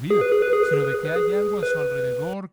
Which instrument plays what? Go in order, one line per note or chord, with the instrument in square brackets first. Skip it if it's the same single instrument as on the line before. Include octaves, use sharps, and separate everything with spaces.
[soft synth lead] G#4
B4
G#4
B4
G#4
B4
G#4
B4
G#4
B4
G#4
B4